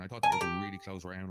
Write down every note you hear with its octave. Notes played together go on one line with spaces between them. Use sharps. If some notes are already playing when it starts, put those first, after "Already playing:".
G#5
A#4
G4